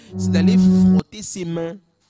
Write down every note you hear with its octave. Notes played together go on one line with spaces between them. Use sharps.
G2 F#3